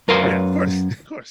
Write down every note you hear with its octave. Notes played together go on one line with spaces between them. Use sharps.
F#2 A#4 B4 F5 C6